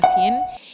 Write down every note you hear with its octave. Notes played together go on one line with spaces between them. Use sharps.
F#5